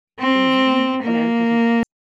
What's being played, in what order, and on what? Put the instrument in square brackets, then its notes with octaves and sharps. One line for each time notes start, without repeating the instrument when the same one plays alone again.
[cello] C4
A#3